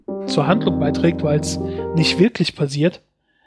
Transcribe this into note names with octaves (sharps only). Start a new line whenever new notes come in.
G3
C4
D#3
F2
G3
C4
D#3
F2
G4
A#4
C4